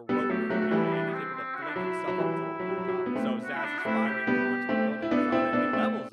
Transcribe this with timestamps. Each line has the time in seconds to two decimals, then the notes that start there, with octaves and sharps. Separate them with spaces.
0.09 G3 B3 A4
0.29 F#3 A3 G4
0.50 F#3 A3 F#4
0.62 A3 F#4
0.71 E3 G3 E4
0.93 D4
1.09 B3
1.13 C4
1.34 C4
1.55 F#4
1.62 E4
1.69 D4
1.76 F#3 E4
2.08 F#3
2.18 E3 G3
2.59 F#3
2.69 G3
2.77 F#3
2.88 F#3
3.06 B3
3.16 A3 C4
3.44 F#4
3.56 E4
3.65 D4
3.79 F#4
3.85 A3 C4 E4
4.06 G4
4.27 G3 B3
4.69 A3 C4
5.02 E4
5.11 B3 D4 A4
5.32 C4 E4
5.53 B3 D4
5.73 A3 C4